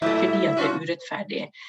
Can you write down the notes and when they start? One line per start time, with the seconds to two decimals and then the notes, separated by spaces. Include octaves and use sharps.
0.02 A2 F#3 A3 E4 E5
0.57 C#4 F4 F#4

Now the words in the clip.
fordi at det er urettferdig.